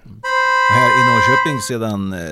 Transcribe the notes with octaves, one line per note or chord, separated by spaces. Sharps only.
C5 B5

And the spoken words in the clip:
Mm. Här i Norrköping sedan